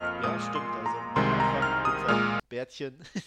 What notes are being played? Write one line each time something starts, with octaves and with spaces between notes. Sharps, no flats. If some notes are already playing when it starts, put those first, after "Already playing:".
Already playing: F2 F3 A#3 D#5 F6
A#2 G#3 D#6
C6
A#5
C2 C3 D#3 G#3 C6
A#5
F6
D#6
A#2 G#3 F6